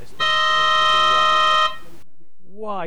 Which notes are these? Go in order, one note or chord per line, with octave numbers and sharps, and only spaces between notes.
D#5 C6 D#6 E6